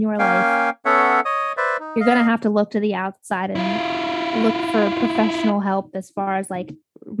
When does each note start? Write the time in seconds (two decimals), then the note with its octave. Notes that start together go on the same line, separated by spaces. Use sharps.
0.19 A#3 C#4 F5 G5 G#5
0.85 B3 C#4 A4 C#5 E5 F#5
1.25 C#5 D#5 D#6
1.57 B4 C5 D5 E5
1.80 D#4
2.00 D#5 F5
3.55 E4 F4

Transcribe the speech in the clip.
your life you're going to have to look to the outside and look for professional help as far as like